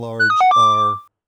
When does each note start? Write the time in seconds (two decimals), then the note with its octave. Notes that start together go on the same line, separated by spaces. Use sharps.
0.19 F#6
0.30 D#6
0.41 F#5
0.51 D6
0.62 D6